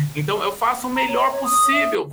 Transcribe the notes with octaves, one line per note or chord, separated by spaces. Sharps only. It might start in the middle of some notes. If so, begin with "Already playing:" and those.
A#5
C#5
C#5
D#6
E5